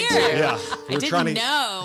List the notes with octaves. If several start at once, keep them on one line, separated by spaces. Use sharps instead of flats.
D4 A4 A#4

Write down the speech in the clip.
you. Yeah, we I didn't to- know.